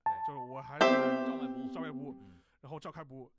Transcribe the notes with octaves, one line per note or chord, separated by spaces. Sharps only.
A5
B3 C4 G4 C5 E5